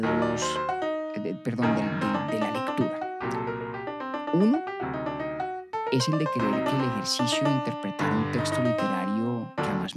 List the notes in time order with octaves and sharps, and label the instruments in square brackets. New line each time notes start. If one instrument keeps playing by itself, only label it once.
[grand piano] D#2 D#3 F#3
D5
C5
C5
F#4
D#4
F#1 F#2 D#3
C4
D4
D#4
D4
C4
D4
D#4
F#4
C2 A#2 F#3 G4
A4
A#4
A#4
G4
D4
C4
D4
D4
D4
F#4
G4
D2 C3 F#3 F#4
D#4
D4
D#4
F#4
A4
A#4
C5
D5
C5
C2 C3 F#3 C5
D#4
D4
C4
D4
D#4
D4
G1 G2 D3
D#4
D#4
D#4
C4
D#2 D3 F#3 D4